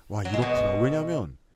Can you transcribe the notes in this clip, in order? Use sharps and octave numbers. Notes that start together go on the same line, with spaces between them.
F#3
G#3
B2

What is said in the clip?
와, 이렇구나. 왜냐면,